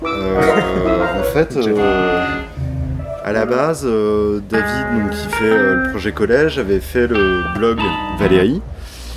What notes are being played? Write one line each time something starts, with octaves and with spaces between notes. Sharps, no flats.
E4 B4 D6 E6
E4 A#4 D#5 F#5
C5 D#5 F5 A#5 C6
E4 E5 D#6 E6
C5 F5 A#5
B4 C#5
F#2 D4 G#4 D#5 F#5
D#2 C3
D5 E5
A#3 F#4 G#4 D5 D#5 F5
G#3
A#4
C4
G4
G2 D#4 A5 B5
E3 A3 B3 C4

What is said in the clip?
Euh, euh, en fait, euh, à la base, David, donc, qui fait le projet collège, avait fait le blog Valérie.